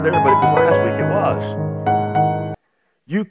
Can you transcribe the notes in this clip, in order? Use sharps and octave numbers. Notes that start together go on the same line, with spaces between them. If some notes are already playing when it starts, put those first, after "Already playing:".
Already playing: F#2 D#3
G#2 G#5
B5
D#3 F#5
B4
G#2 C#5
D#3
G#2
D#3
G#2 F#5
D#3 F#5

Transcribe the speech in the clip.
there, but it was last week. It was. You